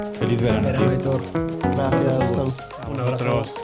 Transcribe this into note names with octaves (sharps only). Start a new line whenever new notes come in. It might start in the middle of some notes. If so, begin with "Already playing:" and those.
Already playing: G#3
C#3 F#3
E2 A3
C#3 F#3
F#2
E3
F#2 B3
E3 C#4
F#2 C#4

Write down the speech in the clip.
Feliz verano, Feliz verano tío. Gracias. Un abrazo.